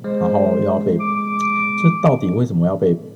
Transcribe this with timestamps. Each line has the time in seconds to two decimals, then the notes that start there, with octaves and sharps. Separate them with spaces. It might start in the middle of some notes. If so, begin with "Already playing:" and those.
0.04 G#3 C5
1.00 D6